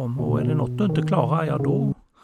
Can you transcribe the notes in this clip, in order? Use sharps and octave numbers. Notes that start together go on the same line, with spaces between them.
B2
A#2
B2
D#3
C#3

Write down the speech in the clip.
om och är det något du inte klarar, ja då,